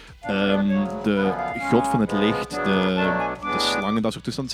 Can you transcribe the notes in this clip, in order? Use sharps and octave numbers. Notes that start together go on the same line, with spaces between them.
F2 F3 B3 D4 F5
D5
D2 C#3 F#3 C#5
F#2 D3 F3 B3 B4
F5
C#3 G#3 C#4
C#3 F3 G#3 B3
F#2 C#3 F#3 B3 D4
B2 F#3 A3 D4 A5
G#5
A2 G#3 B3 D4 D6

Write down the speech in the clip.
ehm, de god van het licht, de, de slangen, dat soort toestanden.